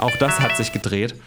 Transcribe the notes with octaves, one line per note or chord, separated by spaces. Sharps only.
D5
F#3 E5
D5
E5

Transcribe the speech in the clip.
Auch das hat sich gedreht.